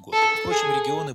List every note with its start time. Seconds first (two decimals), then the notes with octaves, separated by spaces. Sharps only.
0.13 A4
0.51 G#4